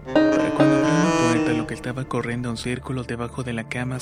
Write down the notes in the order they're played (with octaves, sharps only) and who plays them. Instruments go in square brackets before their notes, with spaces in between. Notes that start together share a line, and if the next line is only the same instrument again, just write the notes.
[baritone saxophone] C3
[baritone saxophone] C#3 [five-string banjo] D#4
[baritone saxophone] C#3
D3
[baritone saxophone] C#3 [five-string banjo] D#4
[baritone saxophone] D3
E3
D#3